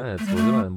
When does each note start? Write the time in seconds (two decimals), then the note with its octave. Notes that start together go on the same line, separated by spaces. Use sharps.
0.18 A3
0.26 G3
0.36 A3